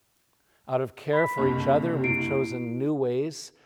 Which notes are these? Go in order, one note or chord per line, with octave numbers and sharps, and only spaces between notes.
B5 B6
F#1 C2 G2
E4 C7 D7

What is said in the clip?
Out of care for each other, we've chosen new ways